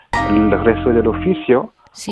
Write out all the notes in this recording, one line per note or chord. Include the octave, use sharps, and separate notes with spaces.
F1 D#4 G4 F5 G#5 A#5 D6 B6